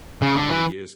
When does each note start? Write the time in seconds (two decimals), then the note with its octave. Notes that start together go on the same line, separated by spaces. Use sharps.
0.22 C#3
0.36 D3
0.50 E3